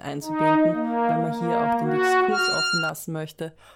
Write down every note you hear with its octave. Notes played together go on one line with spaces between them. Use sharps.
D#4
A#3
A#3
F#4
F6